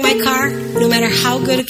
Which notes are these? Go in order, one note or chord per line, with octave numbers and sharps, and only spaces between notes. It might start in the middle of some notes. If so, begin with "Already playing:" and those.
G#4
A#3 A4
C3
F3 A#4
C3
F#3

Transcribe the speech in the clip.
my car, no matter how good a